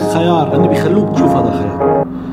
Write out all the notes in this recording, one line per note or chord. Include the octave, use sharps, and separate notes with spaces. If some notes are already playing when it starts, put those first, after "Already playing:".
Already playing: G#2 G#3 D#4
G#2 D#3 C#4 G#4 C#5
F2 C#3 F3
D#3 C#4 G#4